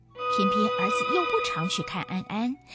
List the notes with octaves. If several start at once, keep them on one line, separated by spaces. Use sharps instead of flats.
B4 D#6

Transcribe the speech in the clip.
偏偏儿子又不常去看安安，